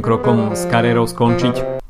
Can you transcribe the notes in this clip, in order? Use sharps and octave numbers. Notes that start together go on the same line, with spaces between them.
G#3
B3
G#3
G3
F3
F3
B2
C3